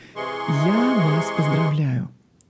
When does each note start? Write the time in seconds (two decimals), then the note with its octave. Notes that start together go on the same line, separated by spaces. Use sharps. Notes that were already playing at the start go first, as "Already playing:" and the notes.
0.16 C3 E3 G#3 G#4 C6 C#6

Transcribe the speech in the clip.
я вас поздравляю.